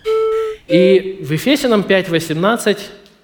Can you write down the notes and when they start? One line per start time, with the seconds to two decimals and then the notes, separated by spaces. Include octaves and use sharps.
0.05 A4
0.69 C5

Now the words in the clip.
И в Ефесянам 5.18